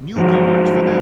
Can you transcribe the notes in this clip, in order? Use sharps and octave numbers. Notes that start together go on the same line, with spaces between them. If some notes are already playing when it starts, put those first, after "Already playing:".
G#2 F3 F#3